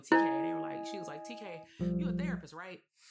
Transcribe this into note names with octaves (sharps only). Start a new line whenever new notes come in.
E4 D#5 G#5
B1 F3 G3